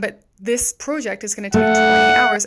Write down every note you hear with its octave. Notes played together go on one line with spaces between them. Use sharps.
A3 F#5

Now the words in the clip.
But this project is going to take 20 hours.